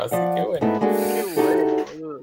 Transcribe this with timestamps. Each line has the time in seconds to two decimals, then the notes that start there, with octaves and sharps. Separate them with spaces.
0.11 F3 D5 F#5
0.61 G#2 A3 B3 D#4 E4
0.81 G#3 A#3 D4 F#4 A4
1.36 D#4 E4 F#4 G4 A4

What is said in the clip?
así que bueno. Qué bueno, boludo,